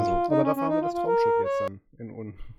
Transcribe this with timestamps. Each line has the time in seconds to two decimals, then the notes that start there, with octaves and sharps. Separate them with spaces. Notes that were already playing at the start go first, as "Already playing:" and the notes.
Already playing: F4
0.30 D#4
0.43 C#4
0.55 C#4
0.68 D#4
0.81 F4
0.93 F4
1.07 A#4
1.44 C#5